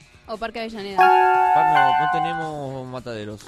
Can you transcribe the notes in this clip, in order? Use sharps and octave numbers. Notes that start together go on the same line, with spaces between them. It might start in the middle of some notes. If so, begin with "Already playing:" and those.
F#4 F#5 G#5 A5 F6
G5 C6 F#6